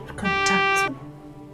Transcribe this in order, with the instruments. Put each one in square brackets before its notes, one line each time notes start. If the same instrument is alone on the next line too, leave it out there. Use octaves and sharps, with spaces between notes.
[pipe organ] G4